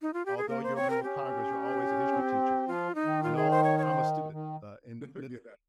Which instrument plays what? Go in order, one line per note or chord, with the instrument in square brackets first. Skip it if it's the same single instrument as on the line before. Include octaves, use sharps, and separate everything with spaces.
[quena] D#4
F4
G4
G#4
[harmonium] A#3 [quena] A#4
[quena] C5
[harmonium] C4 [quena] C#5
[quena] A#4
[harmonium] C#4 [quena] G4
[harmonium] C4
[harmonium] F3 [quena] F4
[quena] D#4
[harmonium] D#3
[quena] F4
G#4
C5
C#5
C#5
C5
[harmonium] D#3